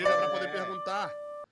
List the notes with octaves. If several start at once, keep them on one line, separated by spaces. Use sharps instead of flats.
D5